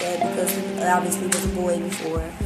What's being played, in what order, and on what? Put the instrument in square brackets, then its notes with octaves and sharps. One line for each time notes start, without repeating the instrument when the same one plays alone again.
[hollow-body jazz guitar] G3 A#3 F5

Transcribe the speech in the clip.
that because he obviously was a boy before.